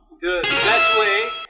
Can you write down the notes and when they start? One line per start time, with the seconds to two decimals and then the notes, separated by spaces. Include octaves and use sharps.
0.44 G#4
0.50 C#4
0.57 A#4
0.63 F4
0.69 E5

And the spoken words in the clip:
the the best way